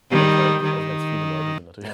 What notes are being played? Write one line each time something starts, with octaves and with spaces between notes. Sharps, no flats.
D#3 G3
D#3